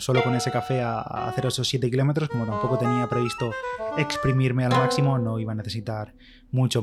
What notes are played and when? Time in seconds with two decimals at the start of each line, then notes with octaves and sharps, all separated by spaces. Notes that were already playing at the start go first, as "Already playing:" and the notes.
0.15 A#4 F5 F#5 E6
1.16 F#4
2.30 A#4
2.50 G#3
2.67 A3
2.84 G#4
3.11 G#4
3.25 E6
3.38 A#5
3.51 C5
3.63 B4
3.78 A3
3.91 D4
4.14 D5
4.71 B3 C4